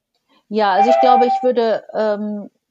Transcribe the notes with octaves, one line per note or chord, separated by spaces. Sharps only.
G5
E5
G5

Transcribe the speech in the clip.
Ja, also ich glaube, ich würde ähm,